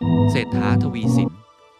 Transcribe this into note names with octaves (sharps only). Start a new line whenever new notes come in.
G#2 E3 B3 A#5
G#2 F#3 B3
B2 A#3 C#4